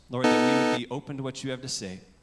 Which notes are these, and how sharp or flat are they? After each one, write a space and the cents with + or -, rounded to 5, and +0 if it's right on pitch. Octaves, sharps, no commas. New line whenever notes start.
B3 +0 D#4 +5 A4 +0